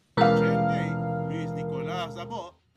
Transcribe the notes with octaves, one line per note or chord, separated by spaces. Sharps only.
D#1 B2 E3 G#3 A#4 F5